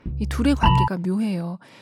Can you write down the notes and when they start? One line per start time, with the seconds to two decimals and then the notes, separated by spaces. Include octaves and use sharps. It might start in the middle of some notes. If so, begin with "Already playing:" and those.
0.06 C#2
0.63 C2 A2 A5 B5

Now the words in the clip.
이 둘의 관계가 묘해요.